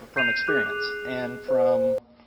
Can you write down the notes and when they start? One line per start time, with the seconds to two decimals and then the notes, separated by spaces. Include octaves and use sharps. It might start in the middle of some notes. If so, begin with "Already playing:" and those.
0.16 G6 C7 D#7 F7
0.47 G#4 D6 F#6 F7
1.48 C5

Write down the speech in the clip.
from experience and from